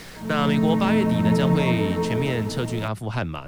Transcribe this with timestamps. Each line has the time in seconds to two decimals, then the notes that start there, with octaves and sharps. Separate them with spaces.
0.15 F2 B2 E3 A3 D#4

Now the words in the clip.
那美国八月底呢将会全面撤军阿富汗嘛？